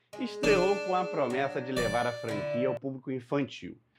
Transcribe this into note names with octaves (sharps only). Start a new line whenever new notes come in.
G#3
D4
F#3
D5
D3 E4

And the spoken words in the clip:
estreou com a promessa de levar a franquia ao público infantil.